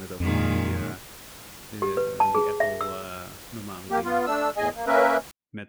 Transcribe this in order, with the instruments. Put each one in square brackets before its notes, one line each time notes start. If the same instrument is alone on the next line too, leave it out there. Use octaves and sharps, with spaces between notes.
[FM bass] F2 [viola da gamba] A#2 D#3 G#3
[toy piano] G4
B4
A5
G#4
E5
E6
[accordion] A#3 G4
B3 F4
A3 D4 E6
E2 A2 G#4 D#5 G#5
A#3
A#3 C#4 A#4 B4 E5